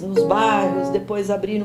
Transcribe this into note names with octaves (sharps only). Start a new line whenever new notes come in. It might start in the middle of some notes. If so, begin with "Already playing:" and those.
C#3 C#4 A#4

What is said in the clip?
nos bairros, depois abriram